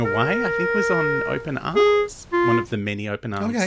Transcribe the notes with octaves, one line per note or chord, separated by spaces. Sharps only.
A#4
G#4
F4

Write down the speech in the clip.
Away." I think was on Open Arms, one of the many Open Arms Okay.